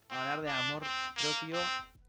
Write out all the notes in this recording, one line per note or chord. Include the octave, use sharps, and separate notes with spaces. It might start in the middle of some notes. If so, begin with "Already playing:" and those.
C4
D4
C4
A#3
C4